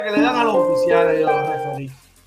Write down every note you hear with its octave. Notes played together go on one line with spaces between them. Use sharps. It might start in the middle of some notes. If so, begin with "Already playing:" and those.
Already playing: D#5
D4
C5
A#4
G5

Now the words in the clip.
que le dan a los oficiales y a los.